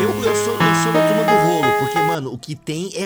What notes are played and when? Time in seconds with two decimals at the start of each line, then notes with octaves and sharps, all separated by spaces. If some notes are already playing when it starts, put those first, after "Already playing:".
Already playing: G#2
0.27 G#3
0.60 E3
0.94 D#4
1.28 G#4
1.63 G#4
1.96 G#4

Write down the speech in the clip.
Eu, eu, sou, eu sou da turma do rolo, porque, mano, o que tem é